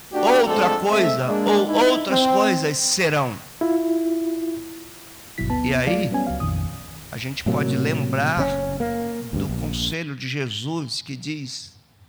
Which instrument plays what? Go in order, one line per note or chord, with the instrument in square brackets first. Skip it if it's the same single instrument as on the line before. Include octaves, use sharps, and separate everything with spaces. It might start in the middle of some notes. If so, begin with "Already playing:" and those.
[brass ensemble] A3 D4 F#4 G4
F3 G#3 A3 C4 D4 A4
G#3 A3 C4 E5
G#3 A#3 D4
D#4 E4
C4
[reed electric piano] E4 F4
[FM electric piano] G#1 G2 B2 F#3 E4 B6
D2 B3 A5
F#3 G3 A3 F4 D5 F5
G3 B3 C#4 G#5
C#2 F#3 F5
A#1 F2 A#2 D#3 D#6
[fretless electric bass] A2 C3 F#3 A#3
F#1 B2 C#4
A#3
D2 G2
A#1